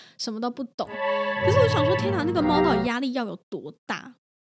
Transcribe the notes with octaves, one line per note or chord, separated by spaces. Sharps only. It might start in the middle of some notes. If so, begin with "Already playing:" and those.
G#3 C#5 A5 B5
G2 A#2 D#3
G#2 F#3 A#3
C2 F#3 B3 G4 F5 A#5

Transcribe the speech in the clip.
什么都不懂。可是我想说，天哪，那个猫到底压力要有多大？